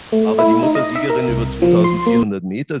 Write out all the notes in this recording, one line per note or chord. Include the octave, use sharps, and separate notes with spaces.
A3
E4
D#4
D#5
E5
A#4
C2
F3
C6
A#3